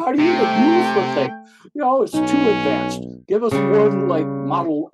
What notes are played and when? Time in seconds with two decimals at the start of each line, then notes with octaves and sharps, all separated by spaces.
0.19 C3 A3 G5
2.14 B1 C#4 D#4
3.51 C#3 G3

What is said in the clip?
how do you even use the thing? You know, it's too advanced. Give us one like Model